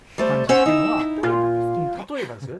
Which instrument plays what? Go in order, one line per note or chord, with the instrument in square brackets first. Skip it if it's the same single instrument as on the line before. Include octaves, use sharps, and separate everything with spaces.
[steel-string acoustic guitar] G3 A3 C5
[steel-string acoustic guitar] C#4 C5 F#5 [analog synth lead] E6
[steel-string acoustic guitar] D#4 E4
[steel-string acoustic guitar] A#2 [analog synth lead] F4